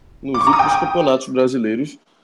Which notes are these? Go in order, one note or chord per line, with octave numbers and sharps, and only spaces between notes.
D6
C#6
A#5
D#6
G5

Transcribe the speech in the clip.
nos últimos campeonatos brasileiros